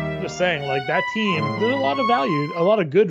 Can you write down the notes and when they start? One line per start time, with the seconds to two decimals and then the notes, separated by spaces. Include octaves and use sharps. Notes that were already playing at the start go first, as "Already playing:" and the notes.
Already playing: D#2 D#3 G3 E5
0.25 F5
0.59 F#5
0.93 B5
1.26 A2 F3 G#3 C6
1.60 B5
1.94 C#6
2.28 C6